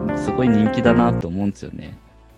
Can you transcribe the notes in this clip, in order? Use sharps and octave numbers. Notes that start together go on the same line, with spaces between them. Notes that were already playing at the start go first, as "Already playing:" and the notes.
Already playing: D2 C3 F3
D4
G4
A#3
C4
A#1 A#2 F3 A#3